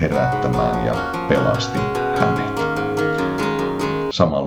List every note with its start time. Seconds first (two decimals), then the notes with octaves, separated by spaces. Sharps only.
0.12 F#3 B3 F#4
0.32 G#2
0.53 F#3 B3 F#4
0.73 F3
0.93 A#3 C#4 F#4
1.14 F3
1.35 A#3 C#4 F#4
1.54 B2
1.74 G#3 C#4
1.95 B2
2.16 G#3 C#4
2.36 G#2
2.57 D#3 A#3
2.76 G#2
2.97 D#3 A#3
3.18 F#2
3.38 D#3 G#3 D#4
3.59 F#2
3.79 D#3 G#3 D#4